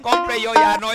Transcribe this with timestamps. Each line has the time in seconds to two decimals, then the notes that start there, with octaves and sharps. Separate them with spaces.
0.12 F4
0.56 D#4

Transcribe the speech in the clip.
compre yo ya no,